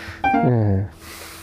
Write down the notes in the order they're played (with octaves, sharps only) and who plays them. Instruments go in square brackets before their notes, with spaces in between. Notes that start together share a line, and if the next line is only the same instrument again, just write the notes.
[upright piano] G5
A#3 F5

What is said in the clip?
うん。